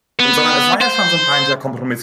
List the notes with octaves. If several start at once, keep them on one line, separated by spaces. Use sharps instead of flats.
B3
C5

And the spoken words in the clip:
Sondern es war ja schon so ein peinlicher Kompromiss.